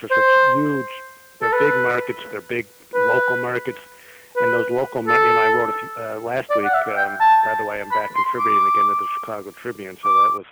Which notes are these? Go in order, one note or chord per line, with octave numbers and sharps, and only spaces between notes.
C5
A4
B4
B4
B4
A4
D5
F#5
E5
G5
A5
B5
C6
D6
D6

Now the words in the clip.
are such huge, they're big markets, they're big local markets, and those local, you know, I wrote a few uh, last week. Um, by the way, I'm back contributing again to the Chicago Tribune, so that was